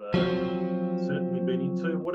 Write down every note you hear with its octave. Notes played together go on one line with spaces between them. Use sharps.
F3 F#3 C4